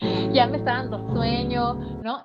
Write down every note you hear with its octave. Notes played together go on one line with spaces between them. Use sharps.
A1 A2 F#3 A3
D2 C#3 F#3 B3